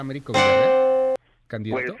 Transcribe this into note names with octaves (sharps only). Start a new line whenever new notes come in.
C4 C5 D5 F#5